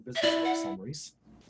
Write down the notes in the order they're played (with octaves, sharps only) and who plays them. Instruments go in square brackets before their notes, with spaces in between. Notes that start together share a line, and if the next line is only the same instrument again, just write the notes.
[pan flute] E5
[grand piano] E4 [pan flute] D5
[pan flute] F#5